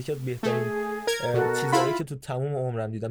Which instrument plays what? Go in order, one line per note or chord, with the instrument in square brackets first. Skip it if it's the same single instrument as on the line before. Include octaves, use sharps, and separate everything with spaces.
[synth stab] A3 [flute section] G#4
[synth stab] A#4 G#6
[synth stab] B2 [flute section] F#4 A4 A#4
[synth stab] E4 F4 B5